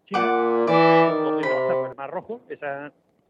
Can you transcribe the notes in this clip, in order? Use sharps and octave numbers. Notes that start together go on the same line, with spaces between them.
A#2 F#5 D6
E3 D5
D#3
C3 B5